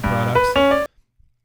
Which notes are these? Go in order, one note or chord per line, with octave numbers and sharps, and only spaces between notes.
G2
B4
C#4
D5